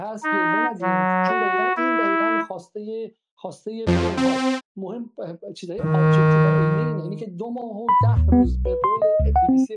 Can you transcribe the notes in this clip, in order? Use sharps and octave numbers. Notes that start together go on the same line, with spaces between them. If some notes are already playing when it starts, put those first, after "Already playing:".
D#4
F#3
F#4
E4
F2 F3
C4
D#3
B5
A2
D#2
B3
B1
B4
C6
D#5
C#2
F#5
C4